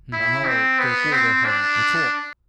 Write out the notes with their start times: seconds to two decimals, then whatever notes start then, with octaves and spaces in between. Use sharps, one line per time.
0.13 E4
0.45 C4
0.79 B3
1.12 C4
1.45 D4